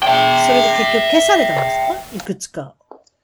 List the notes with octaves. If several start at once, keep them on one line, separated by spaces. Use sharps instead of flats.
E5 G5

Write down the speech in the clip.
それで結局消されたんですか？いくつか。